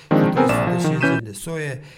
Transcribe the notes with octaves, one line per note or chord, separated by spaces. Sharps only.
D#3 F3 G#3 C4 D4
B3 C4 A#4 G#5
A#1 D5 E7
F3
D#3
E3 C#4 G6 B6 D#7 E7